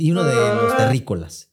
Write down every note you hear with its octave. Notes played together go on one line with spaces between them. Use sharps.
A#3
A#3
G#3
A#3
C4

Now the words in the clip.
Y uno de los terrícolas.